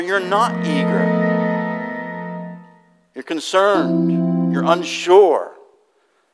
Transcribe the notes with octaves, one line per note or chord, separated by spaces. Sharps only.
F3 A3 B3 A4 A#4 D#5
F3 C4 E4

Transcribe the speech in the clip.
you're not eager, you're concerned, you're unsure,